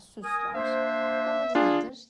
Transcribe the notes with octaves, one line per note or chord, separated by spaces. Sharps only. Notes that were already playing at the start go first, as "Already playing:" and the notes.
A#4 G#5 D#6
A#3 D4 C5 E5
D4 F4 G#4